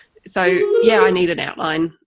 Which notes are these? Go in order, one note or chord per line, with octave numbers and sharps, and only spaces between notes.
F#4
G#4
A#4
A4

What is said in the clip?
so yeah, I need an outline.